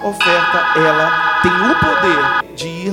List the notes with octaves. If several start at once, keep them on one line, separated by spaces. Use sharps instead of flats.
G#5 A5 B5 D#6 F#6 G#6